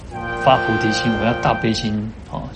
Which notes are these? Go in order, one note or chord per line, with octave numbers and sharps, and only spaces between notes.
A#2 F3 G5